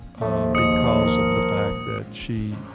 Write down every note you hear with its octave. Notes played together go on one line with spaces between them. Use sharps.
D#2 F3 A3
G#3 D#6 C#7
A#4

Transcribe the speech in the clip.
uh, because of the fact that she,